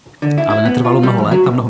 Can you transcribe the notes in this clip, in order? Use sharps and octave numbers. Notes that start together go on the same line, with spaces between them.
D3
E4
E4
B3
F4
G3
E2
F#3
C2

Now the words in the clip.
Ale netrvalo mnoho let a mnoho